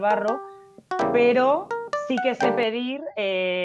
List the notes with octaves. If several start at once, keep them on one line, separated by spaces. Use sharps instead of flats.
A#4
G4
F#4
E2 C#3 G3 A#3 E4 G4
A#4
D5
F#5
D3 G3 A#3 D4 G5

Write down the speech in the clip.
barro, pero sí que sé pedir